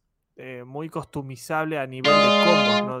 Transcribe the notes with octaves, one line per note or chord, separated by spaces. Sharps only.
G#3 F4 D5 D#6